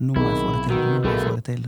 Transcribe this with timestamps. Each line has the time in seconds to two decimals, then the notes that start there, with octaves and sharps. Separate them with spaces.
0.16 B1 D#3 C4 E4 G#4
0.70 B2 D#3 F#4 E6
1.04 B1 D3 A3 G#4 A#4 B5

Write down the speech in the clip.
Nå må jeg få det til. Nå må jeg få det til.